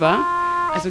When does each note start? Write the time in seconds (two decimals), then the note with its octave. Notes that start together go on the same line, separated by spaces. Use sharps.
0.04 F4
0.69 D#4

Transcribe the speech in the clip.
war. Also